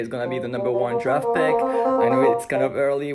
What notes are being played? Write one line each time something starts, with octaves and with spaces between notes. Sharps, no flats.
F3
G3
G3
A#3
C4
A#3
C4
A#3
C4
A#3
C4
A#3
C4
A#3
G3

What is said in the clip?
it's going to be the number one draft pick? I know it's kind of early